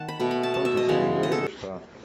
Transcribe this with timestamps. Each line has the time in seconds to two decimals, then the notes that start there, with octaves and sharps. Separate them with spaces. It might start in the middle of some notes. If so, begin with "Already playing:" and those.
Already playing: D#3 F#5 A5
0.08 B5
0.19 B2 A3 B5
0.31 B5
0.43 A5
0.54 A5
0.65 E5
0.77 D#5
0.89 C#3 E3 G#3 B3
1.23 D#5
1.32 A4